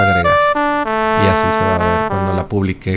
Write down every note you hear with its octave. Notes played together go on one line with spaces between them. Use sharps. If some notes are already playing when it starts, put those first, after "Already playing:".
Already playing: F5
D5
D4
A3
A3
G3